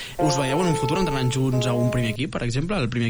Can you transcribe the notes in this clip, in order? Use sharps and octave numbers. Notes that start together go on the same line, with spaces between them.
F3
A4
G#3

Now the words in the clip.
Us veieu en un futur entrenant junts a un primer equip, per exemple, el primer